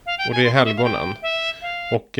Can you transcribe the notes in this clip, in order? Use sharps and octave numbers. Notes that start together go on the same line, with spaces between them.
F5
G5
G#5
C6
C#6
E5
F5
G5
E5
F5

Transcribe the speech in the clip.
och det är helgonen. Och